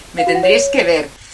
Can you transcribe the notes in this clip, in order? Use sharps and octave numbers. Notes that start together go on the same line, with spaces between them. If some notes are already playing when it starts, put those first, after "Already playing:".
F5
F#4
F#5
C#5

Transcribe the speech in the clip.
me tendréis que ver.